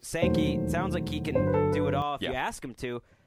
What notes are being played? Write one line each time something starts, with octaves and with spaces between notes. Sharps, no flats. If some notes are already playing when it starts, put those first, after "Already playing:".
E1 D#2 D#3 F#3 A3 C5
G1 G2 F#3 C5
B4
A4
B4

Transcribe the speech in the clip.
Sankey sounds like he can do it all if you ask him to,